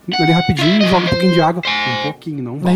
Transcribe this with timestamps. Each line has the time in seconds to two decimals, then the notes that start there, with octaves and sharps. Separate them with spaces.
0.13 F#5
0.59 F4 E5
0.81 E3 D#5
1.07 C5
1.65 C5 G#5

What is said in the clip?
ali rapidinho, joga um pouquinho de água, um pouquinho, não É vai.